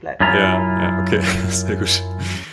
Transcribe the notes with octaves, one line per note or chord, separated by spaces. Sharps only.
F#2 E4 F4 A#5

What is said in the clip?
bleibt. Ja, ja, okay, sehr gut.